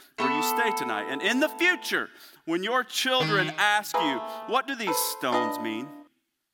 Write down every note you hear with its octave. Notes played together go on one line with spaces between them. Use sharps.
A3 B3 A4
D#3
A3 A#3 G#4 B4
A4 B4 C5
D4 F4 B4 D#5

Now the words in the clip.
where you stay tonight. And in the future, when your children ask you, What do these stones mean?